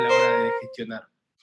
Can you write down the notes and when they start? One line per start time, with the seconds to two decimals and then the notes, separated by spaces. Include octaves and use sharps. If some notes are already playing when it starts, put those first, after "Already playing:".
Already playing: A#4
0.10 C5